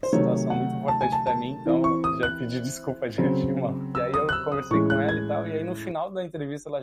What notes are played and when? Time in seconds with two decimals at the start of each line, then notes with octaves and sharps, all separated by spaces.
0.03 C5
0.13 C3 D#3 F#3 A3 D#4 C#5
0.50 F#5
0.88 A5
1.01 G#5
1.12 A5
1.27 A5
1.66 E3 C4 E4
1.84 C#6
2.04 D#6
2.23 F#6
3.18 C#3 F#3 C4
3.95 E6
4.14 D#6
4.29 F#6
4.33 E6
4.52 D#6
4.71 A2 E3 G#3 C#4 C#6
4.90 F#6
5.09 G#6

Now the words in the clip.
situação muito importante para mim, então já pedi desculpa de antemão. E aí eu conversei com ela e tal, e aí no final da entrevista ela